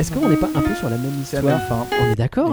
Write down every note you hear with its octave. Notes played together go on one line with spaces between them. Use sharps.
D#4
D#4
F4
F#4
G#4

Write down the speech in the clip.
Est-ce qu'on n'est pas un peu sur la même C'est la même histoire fin. On est d'accord.